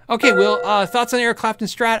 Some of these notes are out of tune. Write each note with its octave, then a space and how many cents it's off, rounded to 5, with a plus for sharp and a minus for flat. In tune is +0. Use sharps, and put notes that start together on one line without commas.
B4 -5 F5 +0